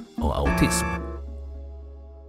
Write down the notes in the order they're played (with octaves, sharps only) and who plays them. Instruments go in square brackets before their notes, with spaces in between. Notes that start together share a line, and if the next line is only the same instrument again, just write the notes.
[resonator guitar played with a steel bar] A#2 E3 [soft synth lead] F3 [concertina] C#5 A5 D6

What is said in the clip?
och autism.